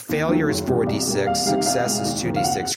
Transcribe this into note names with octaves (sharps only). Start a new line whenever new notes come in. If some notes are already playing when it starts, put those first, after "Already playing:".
D#2
D#3 F#3 A3
F#1
E2 B2 G3
C2
B2 G3 A#3
E2 F5
C3 D#3 G3 F5
C2 F5
B2 G#3
D#2
C#3 F3 A#3
F5
F#1 F#5